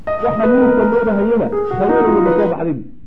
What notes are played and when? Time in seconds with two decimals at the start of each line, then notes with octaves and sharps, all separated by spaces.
0.07 D#5
0.25 D#5
0.43 B4
0.61 A#4
0.80 A#4
1.52 G#4
1.71 F#4
1.89 D#4
2.07 F4
2.26 B4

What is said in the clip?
Waxaa ninka moodahayaba haweeneydaba soo baxday.